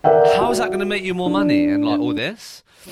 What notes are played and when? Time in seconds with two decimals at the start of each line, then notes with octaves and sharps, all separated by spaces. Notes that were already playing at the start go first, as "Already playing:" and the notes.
0.04 A#4 D5 E5 F#5 G5
0.41 F#4
1.26 D4